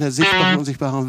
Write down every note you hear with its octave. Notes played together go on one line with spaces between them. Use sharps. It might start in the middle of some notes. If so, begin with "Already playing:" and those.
G3
F#3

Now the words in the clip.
der sichtbaren und unsichtbaren